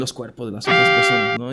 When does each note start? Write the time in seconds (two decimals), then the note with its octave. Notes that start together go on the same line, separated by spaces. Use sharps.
0.66 G4 F5